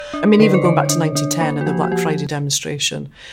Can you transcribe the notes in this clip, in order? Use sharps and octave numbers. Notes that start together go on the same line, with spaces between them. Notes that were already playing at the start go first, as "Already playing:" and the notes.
Already playing: D5
D4
A#4
D3 B4
C5
D3 C#5
D4
D4
A#3 C5
F#4
F3 G4
F#4
F3 G4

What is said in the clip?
I mean, even going back to 1910 and the Black Friday demonstration